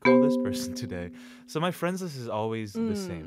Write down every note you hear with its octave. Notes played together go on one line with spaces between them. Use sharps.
B3 G4 C5